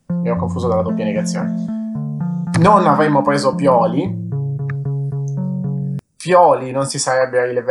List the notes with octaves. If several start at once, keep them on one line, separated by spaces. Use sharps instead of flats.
F3
F#2
F3
A3
F3
A3
A3
D3
F3
F3
G#3
D4
G#3
F3
F3
A2
C#3
C#3
C#3
C#3
F#3
C#3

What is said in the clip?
mi ho confuso dalla doppia negazione. Non avremmo preso Pioli, Pioli non si sarebbe